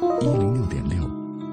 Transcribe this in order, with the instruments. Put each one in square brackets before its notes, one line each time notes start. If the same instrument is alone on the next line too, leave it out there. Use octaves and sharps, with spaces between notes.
[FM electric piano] F4
D#5
A#4
D4
G4